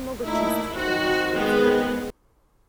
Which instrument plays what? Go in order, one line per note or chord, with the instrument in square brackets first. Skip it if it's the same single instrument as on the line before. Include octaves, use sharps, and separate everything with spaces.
[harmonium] A#2 A3 D#4 [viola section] E4
[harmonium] D#3 C4 [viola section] F#4
[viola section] G#3 B3